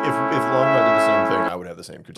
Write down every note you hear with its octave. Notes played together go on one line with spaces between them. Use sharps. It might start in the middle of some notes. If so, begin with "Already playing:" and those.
Already playing: A3 C#4 E4
E5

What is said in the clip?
if if Longmont did the same thing, I would have the same critiques.